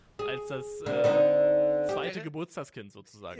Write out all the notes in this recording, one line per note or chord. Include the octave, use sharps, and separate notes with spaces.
G#4
D3 A#3
D3 C4 D#4
G4